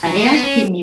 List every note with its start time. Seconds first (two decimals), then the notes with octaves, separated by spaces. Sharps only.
0.06 F#3
0.15 G#3
0.25 A#3
0.34 B3
0.43 C#4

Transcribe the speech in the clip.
tareas que me